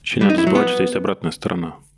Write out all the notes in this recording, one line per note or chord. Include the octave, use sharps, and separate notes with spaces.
G3
D#4
E4
F#3
B3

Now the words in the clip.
Еще не надо забывать, что есть обратная сторона,